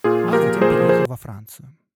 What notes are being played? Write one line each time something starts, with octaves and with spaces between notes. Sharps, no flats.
A#2 F4 G#4
F3
G4 A#4
A#2
A#2 G#4 C5
F3
G#4 C5